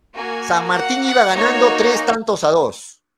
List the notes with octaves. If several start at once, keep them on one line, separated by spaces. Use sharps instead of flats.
A#3 F#4 G#5
F#5
F#5
A#3 D#4 F#4 C#5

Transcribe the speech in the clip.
San Martín iba ganando tres tantos a dos.